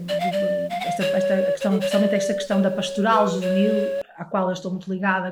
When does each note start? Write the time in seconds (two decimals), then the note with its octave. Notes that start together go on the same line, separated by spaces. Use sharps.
0.09 D5
0.20 F5
0.32 D5
0.70 F5
0.80 F#5
0.85 F5
1.00 C#5
1.60 C#5
1.70 A4
1.81 C#5
1.91 D5
2.50 C#5
3.11 B4
3.41 C#5